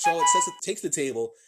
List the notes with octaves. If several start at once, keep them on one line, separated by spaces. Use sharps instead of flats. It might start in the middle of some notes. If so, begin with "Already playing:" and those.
G#5
B5